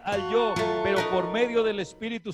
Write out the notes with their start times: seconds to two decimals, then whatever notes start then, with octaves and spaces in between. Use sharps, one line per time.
0.12 F4 F#4 F#5 A5 C#6
0.56 F#3 A3 F4
0.96 D#4 A#4 B4